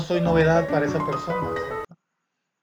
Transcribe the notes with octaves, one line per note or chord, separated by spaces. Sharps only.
D5
D2
A#6
C#5
D4
F#3
C6
D#6
B4
E2
A#6
A4